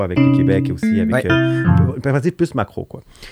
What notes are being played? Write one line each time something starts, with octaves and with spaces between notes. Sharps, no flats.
C3 C#4 D#4
A3
C3 E4 F6 G6 A6
F#2 A#2 C#3 E3 F3